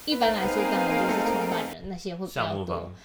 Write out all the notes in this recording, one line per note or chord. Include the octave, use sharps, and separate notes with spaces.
B4
A#3 C4 D#4 G#4 A#4 C5 F5
B3 B4
B4
A#3 A#4
B3 B4
A#3 A#4
A3 A4
A#3 A#4
A#4
A4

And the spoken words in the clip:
一般来说，当然就是创办人那些会比较多。